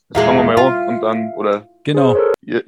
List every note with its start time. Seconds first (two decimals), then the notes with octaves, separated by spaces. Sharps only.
0.15 E2 A#2 G#3 E5 F5
0.57 F4
1.94 G#4 C5
2.15 A4 A#4 C#5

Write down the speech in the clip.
Jetzt fangen wir mal an und dann, oder Genau. ihr,